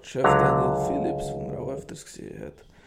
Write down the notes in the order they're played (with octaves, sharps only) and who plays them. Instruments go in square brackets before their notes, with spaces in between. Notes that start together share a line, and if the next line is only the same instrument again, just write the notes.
[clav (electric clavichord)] C#2 D3 F#3 A#5